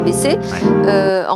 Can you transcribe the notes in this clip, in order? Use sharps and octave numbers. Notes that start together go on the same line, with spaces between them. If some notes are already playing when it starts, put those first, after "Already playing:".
Already playing: D2 C3 F3 G#3 F5
G2 D#3 G3 A#3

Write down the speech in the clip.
baisser. en